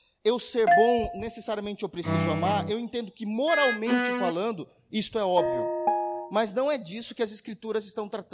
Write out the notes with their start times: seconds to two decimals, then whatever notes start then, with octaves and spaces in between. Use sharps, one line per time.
0.67 F5 A6
2.05 G2 E3
3.49 G#4
3.87 B3 B4
5.37 F4 D#5 A#5
5.87 G#5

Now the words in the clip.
eu ser bom, necessariamente eu preciso amar, eu entendo que moralmente falando, isto é óbvio. Mas não é disso que as escrituras estão